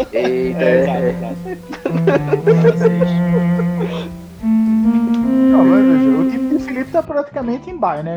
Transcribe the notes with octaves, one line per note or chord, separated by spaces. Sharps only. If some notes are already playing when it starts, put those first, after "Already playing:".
F3
E3
D3
E3
F3
A3
A#3
C4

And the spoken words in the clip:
é? Eita, É, é, exato, exato. Não, mas veja, o time de Felipe tá praticamente em bye, né?